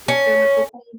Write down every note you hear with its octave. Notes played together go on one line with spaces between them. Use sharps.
C#4